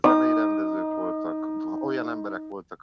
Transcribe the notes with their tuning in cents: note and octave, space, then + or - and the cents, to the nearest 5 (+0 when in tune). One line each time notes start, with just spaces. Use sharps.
D#4 +10 D#6 -35